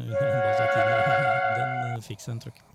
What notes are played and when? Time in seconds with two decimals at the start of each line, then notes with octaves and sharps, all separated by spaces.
0.12 C#5 F5 F#5